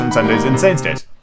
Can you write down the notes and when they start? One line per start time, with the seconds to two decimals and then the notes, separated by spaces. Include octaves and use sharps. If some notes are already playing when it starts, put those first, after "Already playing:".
Already playing: D#3 F#5
0.11 B5
0.21 G3 A#3 D#4
0.33 A#5
0.54 C3